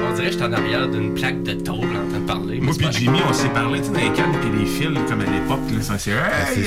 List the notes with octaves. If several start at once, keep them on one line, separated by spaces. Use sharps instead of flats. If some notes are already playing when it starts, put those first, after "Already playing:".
Already playing: F3 A3
C#3 F3
C#3 F3
C3 D#3
C#3 F3
C3 D#3
A#2 C#3
F3
C3 D#3
C#3 F3
C#3 F3
C3 D#3
C3 D#3